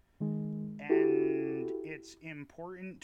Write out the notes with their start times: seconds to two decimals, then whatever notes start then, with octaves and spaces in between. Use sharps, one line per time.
0.20 D#3 G#3
0.90 E4 F#4 G4 A4